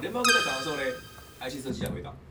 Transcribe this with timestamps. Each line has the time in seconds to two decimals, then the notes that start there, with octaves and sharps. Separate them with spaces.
0.24 D#6 G6